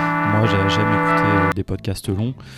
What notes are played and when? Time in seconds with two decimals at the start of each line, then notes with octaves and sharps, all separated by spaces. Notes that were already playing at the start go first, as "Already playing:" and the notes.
Already playing: E3 D4
0.41 E3 D4
1.06 E5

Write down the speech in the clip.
Moi, j'aime écouter euh, des podcasts longs.